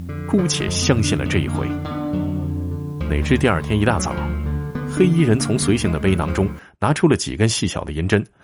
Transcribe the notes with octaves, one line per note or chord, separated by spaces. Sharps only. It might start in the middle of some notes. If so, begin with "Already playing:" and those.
Already playing: F2
D3
D3 F3
G#3
F2
B3
D3
D4
F2 B3
A#3
D3
D4
D3
B3
F2 F#3
D3
D3
D2 F3
D#3
D3
D3
D2
D2 F3
F#3
F3
D2
D3
D3 B3
D4
D3
B3
D3
A#3
G#3
D2 A#3
G#3
D2
F#3
D2
F3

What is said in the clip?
姑且相信了这一回。哪知第二天一大早，黑衣人从随行的背囊中拿出了几根细小的银针，